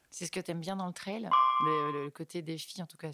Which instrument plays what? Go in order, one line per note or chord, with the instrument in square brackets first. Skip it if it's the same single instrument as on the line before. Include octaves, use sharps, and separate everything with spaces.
[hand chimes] C6 D6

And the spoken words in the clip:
C'est ce que tu aimes bien dans le trail, le, côté défi, en tout cas,